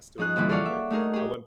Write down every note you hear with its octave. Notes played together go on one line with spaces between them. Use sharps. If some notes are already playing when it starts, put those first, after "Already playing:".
F3 C#4 D#4 G#4 F#6
F2 A#2 D3 E3 G3
G#4 A4 C#5 D5 F5 F#5
E5
A3 D#4 G#4 A#4
G4 G#4